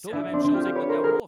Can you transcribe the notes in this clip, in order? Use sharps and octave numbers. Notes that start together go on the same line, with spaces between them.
D4 E4
C4 D4
C4 D4
F4 G4
F4 G4
B4 C#5
A#4 C5
G#4 A#4